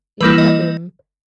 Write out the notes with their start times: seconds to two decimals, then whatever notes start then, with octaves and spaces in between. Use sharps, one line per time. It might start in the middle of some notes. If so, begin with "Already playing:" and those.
0.21 E3 G3 A#3 E4 B4
0.38 D#5